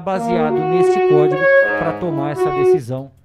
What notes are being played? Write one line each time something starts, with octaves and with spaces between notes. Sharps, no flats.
A#3
F#4
F#4
C#5
G#2
E4
F#4